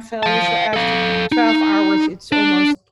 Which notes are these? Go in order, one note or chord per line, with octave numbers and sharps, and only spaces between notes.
F5 A5
A4 F5
D#4
D4